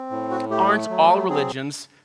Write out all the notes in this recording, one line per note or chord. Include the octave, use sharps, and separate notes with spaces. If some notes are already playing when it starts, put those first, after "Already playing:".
Already playing: C4
A2
F#4
A3 G4
F#3
C4 G#4